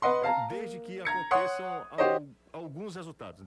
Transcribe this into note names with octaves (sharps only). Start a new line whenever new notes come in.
B4 D#5 F#5 C6
F5 A5 A#5
A#3
A#5 G#6 C#7
C#5 F#5 C6 D#6
F#4 G4 C5 C#5 D#5